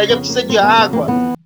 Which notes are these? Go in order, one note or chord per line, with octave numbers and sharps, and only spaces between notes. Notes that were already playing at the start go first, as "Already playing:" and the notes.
Already playing: C#3
F2 B3
A#3
F#3 C4
B3
C#3
B3
F2 A#3
E3 B3